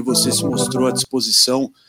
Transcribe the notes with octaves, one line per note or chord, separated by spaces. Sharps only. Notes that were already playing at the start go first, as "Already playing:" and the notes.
E3 A3
A2
G3
E3
C3 G3 B3
C3
G3 B3
C3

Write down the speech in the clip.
Você se mostrou à disposição